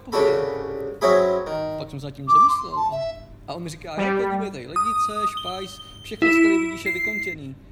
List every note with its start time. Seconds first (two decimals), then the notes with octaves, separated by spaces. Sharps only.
0.12 C2 C#3 D4 F#4 A4 B5
1.01 F#3 C4 C#4 E4 G#4 B5
1.46 D#3
2.27 D6
2.48 C6
2.76 A5
2.91 E5
3.97 G3
4.76 D#6
5.37 G7
6.22 E4
6.86 C7